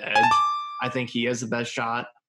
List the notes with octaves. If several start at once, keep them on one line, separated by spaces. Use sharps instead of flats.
G#5
A5
D6